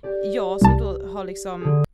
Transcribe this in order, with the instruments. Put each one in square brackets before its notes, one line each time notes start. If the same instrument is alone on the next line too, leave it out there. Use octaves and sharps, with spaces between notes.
[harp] G4 D5
[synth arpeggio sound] C2 A5
[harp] D3 G#4